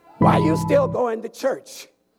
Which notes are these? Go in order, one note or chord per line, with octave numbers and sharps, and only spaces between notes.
C2 G#2 E3 B5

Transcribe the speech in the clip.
Why are you still going to church?